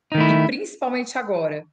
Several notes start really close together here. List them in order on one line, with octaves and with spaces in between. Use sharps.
D#4 D#3 A3 E4